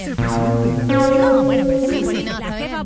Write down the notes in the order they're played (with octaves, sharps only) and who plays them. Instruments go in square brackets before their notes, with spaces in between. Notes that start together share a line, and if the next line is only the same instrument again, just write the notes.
[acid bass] A#2 [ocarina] B3
[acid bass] C#4 [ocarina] C5
[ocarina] F4